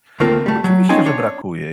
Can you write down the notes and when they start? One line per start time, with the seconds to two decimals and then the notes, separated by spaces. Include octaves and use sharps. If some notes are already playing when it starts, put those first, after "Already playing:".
0.20 D2 A3 A#3 C4 F4 A#4
0.46 G3 A3
0.64 F#3
0.89 B3 C#4 D#4 F4 G5 G#5
1.06 D4 C#5